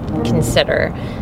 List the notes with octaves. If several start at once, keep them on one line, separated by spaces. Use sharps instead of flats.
G#2
D#3
A#3
A#2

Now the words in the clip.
consider.